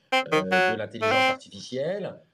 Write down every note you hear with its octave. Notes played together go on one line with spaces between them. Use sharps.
C4
D#3
F#3
A3
C4